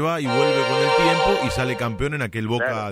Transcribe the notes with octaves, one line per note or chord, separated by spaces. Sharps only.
A#4 C5 D5 G5 A#5 F6